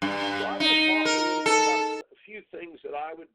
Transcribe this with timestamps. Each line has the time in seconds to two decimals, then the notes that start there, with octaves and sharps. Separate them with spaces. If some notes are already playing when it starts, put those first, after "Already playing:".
0.02 G2
0.60 D#4
1.05 A#4
1.46 A4